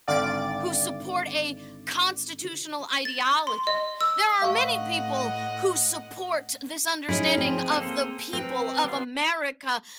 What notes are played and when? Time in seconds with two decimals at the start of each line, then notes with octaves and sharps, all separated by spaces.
0.08 G#1 D3 D5 F5 D6 A6
3.05 A6
3.47 C6
3.67 D#5
4.01 E6
4.42 A2 D#5 F5 F#5 C#6
7.09 C#4 D#4 E4 G#4
7.37 F3 C4 G#4
7.70 A#3 A4 C5
8.33 C4 A#4 B4
8.84 G3 B3 F4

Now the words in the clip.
who support a constitutional ideology. There are many people who support this understanding of the people of America